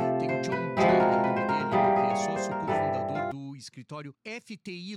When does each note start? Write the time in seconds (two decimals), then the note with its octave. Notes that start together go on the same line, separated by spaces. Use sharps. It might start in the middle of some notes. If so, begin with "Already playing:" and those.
Already playing: C3 F3 A3 A4
0.29 C5
0.52 B4
0.77 F3 G#3 C4 E4 G4
0.89 F#4
1.00 A#4
1.12 A#4
1.24 B4
1.36 C5
1.49 A#4
1.60 A#4
1.71 E3 G3 A#3 G#4
1.84 G4
1.96 G#4
2.10 C#5
2.20 D5
2.36 C5
2.51 A#4
2.67 G2 E3 G3 A4
3.15 F4